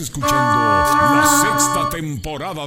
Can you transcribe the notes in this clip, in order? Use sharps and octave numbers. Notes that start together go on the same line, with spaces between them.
D4 D5 C#6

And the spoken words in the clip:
escuchando la sexta temporada